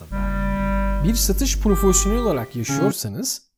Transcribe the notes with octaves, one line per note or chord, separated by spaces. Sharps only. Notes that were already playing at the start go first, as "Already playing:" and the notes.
F#1 G3
G1
G4
C#3 C#4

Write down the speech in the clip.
da dahil. Bir satış profesyoneli olarak yaşıyorsanız